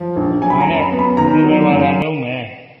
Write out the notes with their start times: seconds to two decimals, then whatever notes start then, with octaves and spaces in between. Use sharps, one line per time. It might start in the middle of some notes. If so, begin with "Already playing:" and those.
Already playing: F3
0.16 A#1
0.41 F#3 G#5
0.50 B5
0.60 A#5
0.67 F#2
0.79 B5
0.92 B3
0.99 B5
1.17 D#3 A#5
1.43 F#3
1.69 F#2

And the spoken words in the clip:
ငါနဲ့ဘယ်သူပဲဝါသာသုံးမယ်